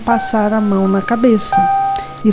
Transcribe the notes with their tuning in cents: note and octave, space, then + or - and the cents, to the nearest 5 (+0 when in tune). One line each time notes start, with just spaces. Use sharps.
G5 -30
G5 +5